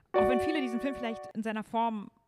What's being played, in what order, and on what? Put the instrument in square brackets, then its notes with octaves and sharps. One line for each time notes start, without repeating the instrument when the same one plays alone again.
[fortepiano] F#4 D5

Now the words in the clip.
auch wenn viele diesen Film vielleicht in seiner Form